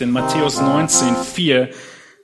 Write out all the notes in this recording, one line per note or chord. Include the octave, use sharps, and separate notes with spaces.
C3 D#3 C4 D#4
A#2 G#3 C4 F4
F3 C4 F4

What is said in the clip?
In Matthäus 19, 4